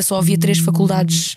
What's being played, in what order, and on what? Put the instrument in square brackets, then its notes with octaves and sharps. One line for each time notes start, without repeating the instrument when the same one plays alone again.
[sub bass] E3
E3